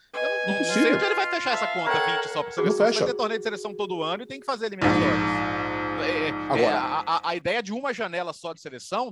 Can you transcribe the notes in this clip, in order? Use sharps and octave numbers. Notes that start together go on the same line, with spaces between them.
B4 D#5 G#5
F4
E5 F5 A5
A4 A#4 C#5 F#5 G5
F#4 G#4
A#1 G#2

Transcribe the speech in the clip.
Eu não, não, não, sei onde ele vai fechar essa conta, 20 só para seleção. Não fecha. Vai ter torneio de seleção todo ano e tem que fazer eliminatórias. É, é, é, Agora, é, a, a, a, ideia de uma janela só de seleção